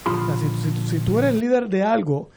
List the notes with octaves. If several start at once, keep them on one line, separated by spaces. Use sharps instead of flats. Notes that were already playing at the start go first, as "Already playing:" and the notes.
A#2 D3 F3 F4 B5 C6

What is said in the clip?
O sea, si, si, si tú eres líder de algo